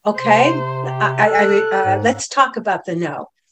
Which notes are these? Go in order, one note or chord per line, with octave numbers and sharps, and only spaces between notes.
C3 C5
G4
A4 F#6
G#2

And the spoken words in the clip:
Okay. I, I, uh, let's talk about the no